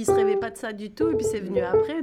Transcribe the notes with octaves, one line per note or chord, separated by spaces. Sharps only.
G4
A4
A4
A4
B4
A4